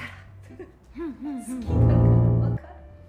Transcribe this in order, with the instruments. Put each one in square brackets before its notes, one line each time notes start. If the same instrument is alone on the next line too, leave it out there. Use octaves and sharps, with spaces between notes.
[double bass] A#1 E2